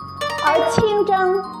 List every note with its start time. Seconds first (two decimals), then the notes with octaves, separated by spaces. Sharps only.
0.21 D5
0.30 A#5
0.38 D5
0.47 F#4
0.55 A#4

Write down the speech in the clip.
而清蒸。